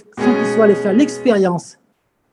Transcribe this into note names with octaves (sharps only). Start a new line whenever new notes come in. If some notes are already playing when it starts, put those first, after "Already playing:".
B2 G#3 C#4 G#4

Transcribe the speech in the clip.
soient allés faire l'expérience